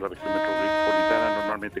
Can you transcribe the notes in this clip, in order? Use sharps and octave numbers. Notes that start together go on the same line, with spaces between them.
D#4